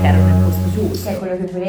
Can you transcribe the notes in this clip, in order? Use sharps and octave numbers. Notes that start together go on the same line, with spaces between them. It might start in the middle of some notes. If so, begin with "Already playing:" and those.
Already playing: F#2